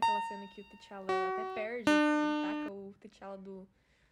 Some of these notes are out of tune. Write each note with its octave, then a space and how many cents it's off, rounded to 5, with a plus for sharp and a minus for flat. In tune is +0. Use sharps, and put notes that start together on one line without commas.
A#5 -35
F#4 +30
D4 +35